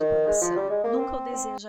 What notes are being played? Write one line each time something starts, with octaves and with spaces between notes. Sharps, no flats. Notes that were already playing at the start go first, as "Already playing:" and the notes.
Already playing: D#3
G#3
F3
G3
G#3
A#3
C4
C4